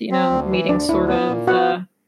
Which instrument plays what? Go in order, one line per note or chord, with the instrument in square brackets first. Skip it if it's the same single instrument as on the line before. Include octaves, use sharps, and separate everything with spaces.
[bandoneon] C4
D2
E3
[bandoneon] D2 [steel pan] D4 D5
[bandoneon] D2 [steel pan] E4 E5
[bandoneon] B3
A#2
[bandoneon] B3 [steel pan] F#4 F#5